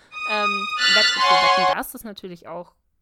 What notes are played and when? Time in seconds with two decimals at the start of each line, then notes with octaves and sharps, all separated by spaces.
0.16 D#6
0.80 F6 F#6 A6 B6
1.18 C#5 F#5 G#5 C6